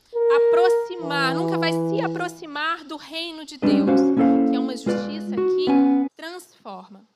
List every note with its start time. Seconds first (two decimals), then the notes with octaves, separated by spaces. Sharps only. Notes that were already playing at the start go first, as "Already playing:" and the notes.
0.16 A#4
1.02 E3
3.62 G3 G#3 C#4 D4 B4 D#5
3.87 C#4 F#4 C5 F5
4.17 A#3 C#4 E4 A4 C5 F5
4.86 G#3 F4 B4 D5
5.37 F#4
5.67 B3 C#4 G#5